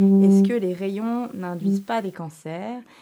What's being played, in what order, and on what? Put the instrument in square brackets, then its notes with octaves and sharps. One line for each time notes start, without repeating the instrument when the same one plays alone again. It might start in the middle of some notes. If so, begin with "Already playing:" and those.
Already playing: [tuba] G3
G3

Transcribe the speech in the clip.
est-ce que les rayons n'induisent pas des cancers?